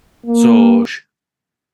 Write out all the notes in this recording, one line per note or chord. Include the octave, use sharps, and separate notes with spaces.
A#3